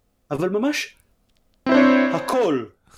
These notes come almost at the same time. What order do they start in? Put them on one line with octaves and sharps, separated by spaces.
C4 E4 C5 D4 C#5